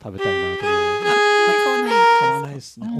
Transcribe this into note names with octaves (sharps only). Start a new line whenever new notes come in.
G4
G#4
G#4
A#4